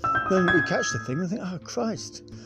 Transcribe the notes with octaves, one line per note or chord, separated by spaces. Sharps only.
E6
G6
D#6
G#6
G#6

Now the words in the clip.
then we catch the thing and think, oh, Christ,